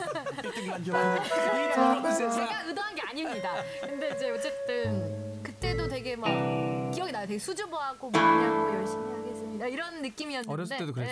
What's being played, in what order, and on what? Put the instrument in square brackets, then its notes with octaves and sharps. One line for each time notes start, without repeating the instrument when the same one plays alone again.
[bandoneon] F#3 B4
B4 E5
A#3 C4
E4
A#3
[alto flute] C#5 [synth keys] C6 A#6
[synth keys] G#2 A3
[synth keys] G#1 A#2 B6 [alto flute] A4
[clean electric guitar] C2 D3 E3 A#5
[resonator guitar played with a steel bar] G2 E3 A3 D4 E4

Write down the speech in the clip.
1등만 기억하는 이. 더러운 세상. 제가 의도한 게 아닙니다. 근데 이제 어쨌든 그때도 되게 막 기억이 나요. 되게 수줍어하고 뭐 그냥 뭐 열심히 하겠습니다. 이런 느낌이었는데 어렸을 때도 그랬어.